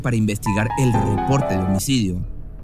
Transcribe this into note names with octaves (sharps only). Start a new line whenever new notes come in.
A5 B5
G#5 A#5
C3 F3 G#3 G5 A5
F#5 G#5
D5 E5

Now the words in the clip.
para investigar el reporte de homicidio.